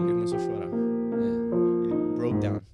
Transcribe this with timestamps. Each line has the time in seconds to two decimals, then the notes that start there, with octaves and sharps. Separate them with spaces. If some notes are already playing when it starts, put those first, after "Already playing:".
Already playing: F3
0.32 G4
0.72 A#3
1.12 A#3
1.52 F3
1.91 D#4
2.31 G#2